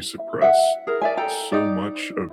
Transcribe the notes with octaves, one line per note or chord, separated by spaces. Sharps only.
E5 F#5
G#4 A#4
D5 E5 G#5
A4 G5 A#5
D#4 D5